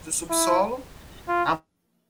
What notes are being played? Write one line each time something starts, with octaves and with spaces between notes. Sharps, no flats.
E4
F4